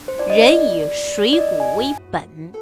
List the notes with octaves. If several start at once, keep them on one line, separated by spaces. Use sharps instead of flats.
C5
D5
D#5
D5
D5
D#5
G#5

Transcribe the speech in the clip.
人以水谷为本